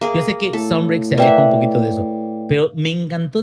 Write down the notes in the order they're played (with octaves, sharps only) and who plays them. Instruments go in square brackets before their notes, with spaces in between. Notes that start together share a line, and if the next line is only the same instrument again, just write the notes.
[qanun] A#3 G#4 A#4
[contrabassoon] A2 [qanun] A4
[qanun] A#3 E5 F#5 [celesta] B4 D5 G5